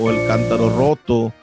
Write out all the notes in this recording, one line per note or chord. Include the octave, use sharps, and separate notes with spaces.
A#1 F3 D5 C#7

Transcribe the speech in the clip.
o, El Cántaro Roto,